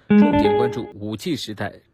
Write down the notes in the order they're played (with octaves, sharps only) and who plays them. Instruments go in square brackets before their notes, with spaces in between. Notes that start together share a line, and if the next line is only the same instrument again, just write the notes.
[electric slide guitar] G#3
D4
D4
G#4